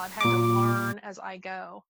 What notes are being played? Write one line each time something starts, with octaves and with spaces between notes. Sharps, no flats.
A#2 D6